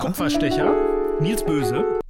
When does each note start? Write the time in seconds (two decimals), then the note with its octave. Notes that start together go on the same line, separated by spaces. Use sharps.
0.18 D4
0.34 E4
0.51 F#4
0.60 A4
0.66 G#4
1.46 G#4
1.62 F#4
1.77 A4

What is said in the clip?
Kupferstecher, Nils Böse